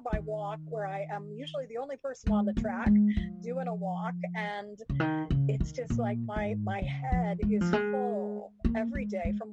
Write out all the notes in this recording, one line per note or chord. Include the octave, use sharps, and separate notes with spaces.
D#3
G#3
A#3
G#3
F3
C#3
D#3
C#3
D#3
A#2
G#2
C#3
F3
G#3
F3
G#3
A#3
G#3
G#3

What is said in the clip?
my walk where I am usually the only person on the track doing a walk. And it's just like my my head is full every day from